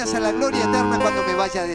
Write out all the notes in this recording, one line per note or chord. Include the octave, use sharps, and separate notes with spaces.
A2
G#2
C4